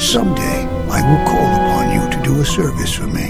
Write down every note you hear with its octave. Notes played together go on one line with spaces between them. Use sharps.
C4 C5
F#3 G#5